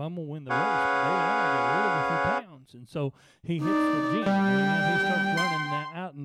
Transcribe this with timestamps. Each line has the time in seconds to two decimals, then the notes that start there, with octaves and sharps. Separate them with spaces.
0.50 C#4 G#4 B4 C#5 F5 F#5
3.62 D#4 D5
4.26 G3 G5
5.37 C6